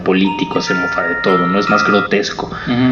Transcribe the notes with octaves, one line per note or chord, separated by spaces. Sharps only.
A#5 D#7 F7
B6 F7
F6 A6 D7 F7
A#6
D6 E6 C7 D7 G7
D6 D#6 F6 B6 D#7 E7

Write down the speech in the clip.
político, hace mofa de todo, no es más grotesco.